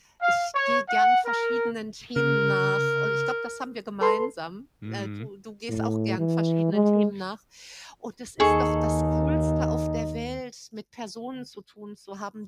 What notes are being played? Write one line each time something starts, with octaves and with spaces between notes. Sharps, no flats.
F5
C#5
F#5
A#4
C#3 A#4
A4 B4 C6
A2
E3
G#3
D#2 D#4 G#4 A4 C#6